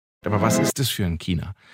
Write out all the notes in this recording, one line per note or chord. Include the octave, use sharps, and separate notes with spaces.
F2 C3 E3 G#3 B3 C5 E5